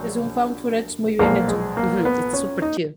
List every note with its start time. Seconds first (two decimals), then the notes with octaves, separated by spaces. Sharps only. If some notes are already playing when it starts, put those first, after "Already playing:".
Already playing: A#1 F#3
1.19 B1 A#2 F3 A#3
1.48 G#3
1.77 A#3
2.05 B3
2.33 C#4
2.62 D#4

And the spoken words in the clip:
Es un found footage muy bien hecho. Está súper chido.